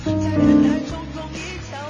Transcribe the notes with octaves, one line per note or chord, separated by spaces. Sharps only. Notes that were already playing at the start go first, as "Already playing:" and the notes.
G2 D#4
D#3 A3 C4 D4